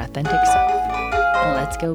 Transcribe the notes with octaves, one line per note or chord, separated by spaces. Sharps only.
G#4 F#5
B4 D5
G#4
B4 D5
G#4 F5
C5 D#5
G#4